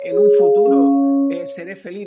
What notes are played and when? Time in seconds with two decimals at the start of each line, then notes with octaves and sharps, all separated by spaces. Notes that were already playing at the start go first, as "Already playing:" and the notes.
Already playing: C#5
0.12 G#4
0.39 F5
0.66 C#4
0.94 C#5